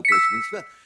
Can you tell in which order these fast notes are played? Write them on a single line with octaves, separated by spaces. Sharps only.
C#7 B6 E6